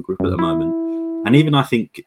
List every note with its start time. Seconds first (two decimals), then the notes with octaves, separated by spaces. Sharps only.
0.20 F#2
0.39 E4